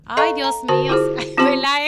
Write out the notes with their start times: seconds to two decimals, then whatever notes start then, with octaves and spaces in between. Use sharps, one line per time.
0.17 A4 D#5 F5 A#5 C#6
0.44 A#5
0.68 D3 F#4 A#4 C5 A5
0.89 E4 F4 G#4 C5
1.37 C4 F4 G4 C5 A5 C6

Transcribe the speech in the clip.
Ay, Dios mío, ¿verdad?